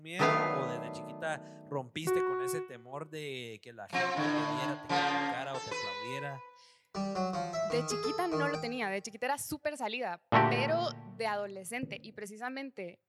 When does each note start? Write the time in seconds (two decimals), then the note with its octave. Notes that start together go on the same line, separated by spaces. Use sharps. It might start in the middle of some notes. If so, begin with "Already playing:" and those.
0.19 D#3 F#3 A3 B3 D4 F5
2.07 F#4
3.93 F3 C4
4.16 A2 D3
4.89 C#3 F3 A#3
5.54 A4
5.71 B4
6.95 G3
7.15 F#3
7.33 F3
7.53 E5
7.70 D#3
7.90 G#4
8.04 A4
8.32 D#3
8.54 G5
10.32 A#2 D3 A3 F#4 G4